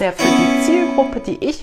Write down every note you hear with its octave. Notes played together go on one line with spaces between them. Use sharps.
B3 C#4 E4